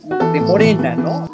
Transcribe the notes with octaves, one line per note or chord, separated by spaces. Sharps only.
F#4
E3 A4
A2
E3
E3
E3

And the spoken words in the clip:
de Morena, ¿no?